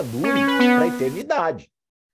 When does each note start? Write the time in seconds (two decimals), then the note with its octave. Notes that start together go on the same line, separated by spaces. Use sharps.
0.23 C#4
0.35 C#4
0.47 B4
0.59 B3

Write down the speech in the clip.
dure para a eternidade.